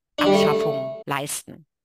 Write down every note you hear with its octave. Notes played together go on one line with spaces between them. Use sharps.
D4
G3
A3